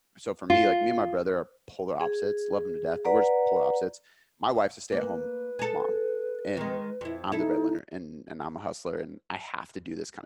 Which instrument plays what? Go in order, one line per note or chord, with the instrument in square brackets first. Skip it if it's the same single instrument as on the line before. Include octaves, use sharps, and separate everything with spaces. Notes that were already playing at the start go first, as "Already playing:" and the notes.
[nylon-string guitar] F4
[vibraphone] G#4
B4 D5 F#5 A#5
[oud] A#3 [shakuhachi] B4
[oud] G#4 A4
D#3 G#3
F2 E4
[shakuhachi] D#4 [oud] E4 A4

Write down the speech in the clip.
so for me, like me and my brother are polar opposites, love him to death, but we're just polar opposites. My wife's a stay at home mom and I'm the breadwinner and, and I'm a hustler and I have to do this kind